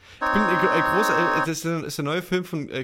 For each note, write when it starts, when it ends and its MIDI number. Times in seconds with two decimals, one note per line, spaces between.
0.21 1.44 60
0.21 1.44 63
0.21 1.44 73